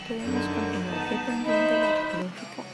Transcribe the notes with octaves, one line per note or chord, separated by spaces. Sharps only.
F#2 D3 D#3
B3 D#4 A5
D#4 C5 E5 B5